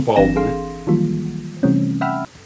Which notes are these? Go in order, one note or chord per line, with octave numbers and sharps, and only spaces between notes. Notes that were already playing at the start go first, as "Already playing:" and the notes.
G1 E3 C4 D4 A#6 E7
G#4 A4 F5 C6
D#3 E3 F#3 G3 A#3 F4
C3 E3 G3 A3 C4 C#4
E5 F#5 G5 B5 E6 F6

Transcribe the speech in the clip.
Paulo, né?